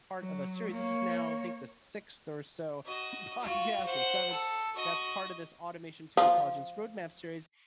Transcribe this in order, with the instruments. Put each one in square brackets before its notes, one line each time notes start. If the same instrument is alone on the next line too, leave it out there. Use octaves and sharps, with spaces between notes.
[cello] F#3
A#3 C#5
[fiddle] F#4 D#5
F4 F#4
C5 F#5
A4
F#4 D#5
[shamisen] F3